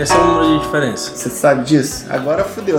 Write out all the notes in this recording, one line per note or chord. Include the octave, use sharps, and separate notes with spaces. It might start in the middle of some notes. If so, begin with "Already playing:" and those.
D#4 E4 F#4 D5 G#5